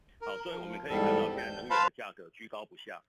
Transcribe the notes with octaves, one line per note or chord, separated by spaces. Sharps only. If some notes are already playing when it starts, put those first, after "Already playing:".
A#4
F3
E2 G#2 G3 A4
G6
B4 C5 F5 A5 B5